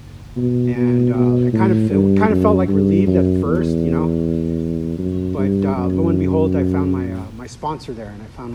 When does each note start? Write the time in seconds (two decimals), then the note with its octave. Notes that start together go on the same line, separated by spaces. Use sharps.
0.37 B2
0.76 B2
1.14 B2
1.53 A2
1.91 G2
2.29 F#2
2.68 G2
3.07 F#2
3.45 E2
4.98 F#2
5.38 G2
5.76 F#2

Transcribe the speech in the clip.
And uh, I kind of it kind of felt like relieved at first, you know. But uh, lo and behold, I found my uh, my sponsor there, and I found